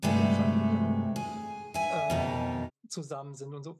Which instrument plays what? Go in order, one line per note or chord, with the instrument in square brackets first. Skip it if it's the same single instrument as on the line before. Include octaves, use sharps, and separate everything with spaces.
[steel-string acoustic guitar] G2 C3 F#3 G#3 A3
G#4
E5 G#5
F2 B2 D#3